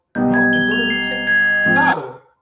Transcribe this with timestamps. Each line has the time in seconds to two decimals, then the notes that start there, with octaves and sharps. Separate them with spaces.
0.15 B1 B2 G3 B3 D#4 G6
0.34 G#6
0.53 G7
0.71 F7
0.90 C7
1.27 G#6
1.64 G#2 F3 C4 F4 G#6